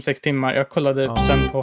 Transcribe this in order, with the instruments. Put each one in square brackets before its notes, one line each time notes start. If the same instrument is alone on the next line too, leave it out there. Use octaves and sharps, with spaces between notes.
[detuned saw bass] C2 [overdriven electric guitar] G4